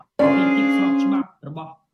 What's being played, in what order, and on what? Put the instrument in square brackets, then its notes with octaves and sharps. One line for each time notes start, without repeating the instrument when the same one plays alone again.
[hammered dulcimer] C#4 C5 F5 [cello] D4 G#4 [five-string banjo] D5